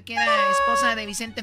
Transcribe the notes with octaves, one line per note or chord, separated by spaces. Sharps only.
G#5
D5
C#5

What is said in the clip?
que era esposa de Vicente